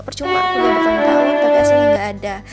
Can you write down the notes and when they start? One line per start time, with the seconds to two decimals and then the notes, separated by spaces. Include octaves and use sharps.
0.25 F#4
0.61 E4
0.98 D4
1.36 D4